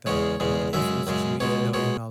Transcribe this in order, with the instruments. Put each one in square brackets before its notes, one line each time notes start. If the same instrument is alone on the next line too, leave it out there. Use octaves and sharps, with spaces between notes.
[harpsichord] E2 C#3 G#3 C#5
E2 C#3 G#3
F#2 C#3 G#3 E5
F#2 C#3 G#3
C#2 B2 G#3 C#5
B2 G#3 C#5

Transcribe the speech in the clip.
that you know it influences you even though you're not